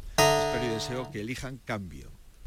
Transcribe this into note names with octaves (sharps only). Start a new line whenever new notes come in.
D3 E5 A#5 D#6